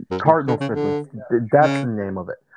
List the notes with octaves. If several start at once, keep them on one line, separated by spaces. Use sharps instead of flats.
F#2
A2
D3
C#3
D3
C#3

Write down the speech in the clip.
Cardinal Siblings. That's the name of it.